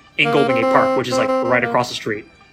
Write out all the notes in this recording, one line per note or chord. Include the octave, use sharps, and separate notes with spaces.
A#3
A#3
C4
C4
C4
C4
C4
A#3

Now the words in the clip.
in Golden Gate Park, which is like right across the street